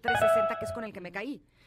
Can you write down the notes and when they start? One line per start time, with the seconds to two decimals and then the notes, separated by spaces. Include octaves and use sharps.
0.08 F#5
0.15 G#5
0.22 E5